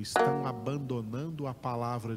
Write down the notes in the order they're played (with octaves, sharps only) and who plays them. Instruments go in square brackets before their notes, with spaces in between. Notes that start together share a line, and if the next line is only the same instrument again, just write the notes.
[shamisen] F#3 A#3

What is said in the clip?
estão abandonando a palavra